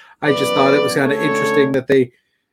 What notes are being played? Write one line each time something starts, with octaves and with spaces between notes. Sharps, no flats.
F#2 E3 B3 B4 D5
D2 D3 A3 C#4 A4 C#5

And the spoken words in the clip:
I just thought it was kind of interesting that they